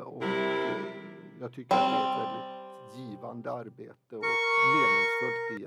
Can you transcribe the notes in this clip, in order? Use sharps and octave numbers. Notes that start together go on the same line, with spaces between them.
C3 G3 E4 A#4
G3 C4
A#4 C#6